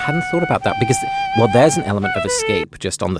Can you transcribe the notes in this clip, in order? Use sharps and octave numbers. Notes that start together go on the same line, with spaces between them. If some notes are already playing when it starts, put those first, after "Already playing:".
Already playing: F#5
G5
F#5
E5
B4
A4